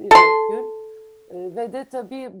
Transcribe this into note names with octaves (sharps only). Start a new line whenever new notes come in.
A4 C6